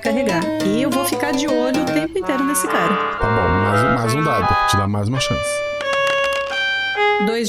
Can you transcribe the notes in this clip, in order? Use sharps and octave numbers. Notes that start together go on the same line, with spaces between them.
C#4
E4
D#4
D#3
F4
B3
D4
D#4
F2
D#3
F#3
D3 E3 F3 G3 G#3
F#2 F#4 C5 A#5 D6 F6
E3 D#4 E5 F5
A3
G4 B4 D#5 G#5
D5
C#5
G5
G#4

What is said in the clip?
carregar. E eu vou ficar de olho o tempo inteiro nesse cara. Tá bom, mais, um- mais um dado, te dá mais uma chance. Dois